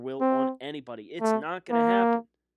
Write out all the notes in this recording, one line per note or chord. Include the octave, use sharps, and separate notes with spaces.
C4
A3
A#3